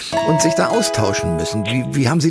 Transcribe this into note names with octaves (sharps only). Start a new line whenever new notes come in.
E4 C#5 A#5
G#4 B4